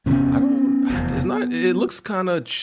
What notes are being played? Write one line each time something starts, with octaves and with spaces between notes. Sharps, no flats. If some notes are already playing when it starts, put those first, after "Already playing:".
F1 E2 C3 B3 C#4
F1 E2 C3